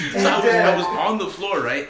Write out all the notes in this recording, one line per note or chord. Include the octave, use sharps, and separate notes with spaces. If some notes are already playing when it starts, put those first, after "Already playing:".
G3 D5 F5
F5 A5
F3 F5 A5
G5 A#5
A5 C6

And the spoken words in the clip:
So I was, I was on the floor, right?